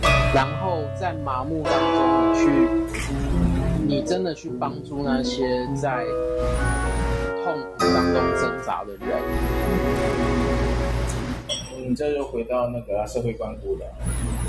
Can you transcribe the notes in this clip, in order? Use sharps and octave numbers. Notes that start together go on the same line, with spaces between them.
G2 C3 D4 C#5 E5 D6 D#6
G#2 E4 B4 C#5
C#3
F2
C3
G#2
D5
A#4
B2
G2
B3
B4
A5
C#3
E3 D#5 D#6
C#4 F#4
F#2 A#4
F2 G4 D#6
C3 A#3
B3 C#4 E4 F#4 G#4 C#5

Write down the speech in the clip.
然后在麻木当中，你去，你真的去帮助那些在痛苦当中挣扎的人。嗯，这就回到那个社会关顾了。